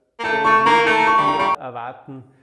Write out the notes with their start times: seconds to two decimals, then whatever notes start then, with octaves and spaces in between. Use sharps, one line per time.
0.19 A#3
0.24 A3 A5
0.44 A3 C#6
0.66 A#3 A#5
0.86 A3 A5
1.07 C#6
1.17 G3
1.28 A#5
1.39 G3 C#6